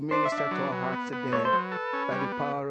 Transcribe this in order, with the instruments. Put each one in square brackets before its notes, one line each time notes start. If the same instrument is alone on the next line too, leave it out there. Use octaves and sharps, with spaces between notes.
[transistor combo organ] D4 [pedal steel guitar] C5
[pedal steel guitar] E5
[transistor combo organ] D4
[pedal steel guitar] E5
[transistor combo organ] F#3 [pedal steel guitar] B4
[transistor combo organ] F#3
B3
B3
[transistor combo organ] A3 [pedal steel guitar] C#5
[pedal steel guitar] C5
[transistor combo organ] F#3
[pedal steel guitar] B4
[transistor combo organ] A4
C#4
G3
B3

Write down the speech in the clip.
minister to our hearts today by the power